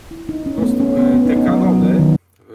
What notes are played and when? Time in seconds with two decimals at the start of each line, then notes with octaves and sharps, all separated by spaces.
0.11 E4
0.29 D#4
0.46 C#4
0.58 A3
0.62 B3
0.80 C#4
0.97 B3
1.14 B3
1.25 D#4
1.37 D#4
1.48 F#3
1.65 F#3
1.82 E3
1.99 D#3